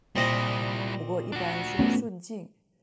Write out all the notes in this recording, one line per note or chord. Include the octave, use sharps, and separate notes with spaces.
A#2 G3 C4 E4 D#5
D4 F#4
A3 B3 C#4